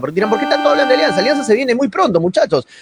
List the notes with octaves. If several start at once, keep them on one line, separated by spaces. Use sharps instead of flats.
D4 G5